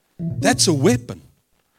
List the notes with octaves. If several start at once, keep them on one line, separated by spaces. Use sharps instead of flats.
E3
A#2
C#4
A#2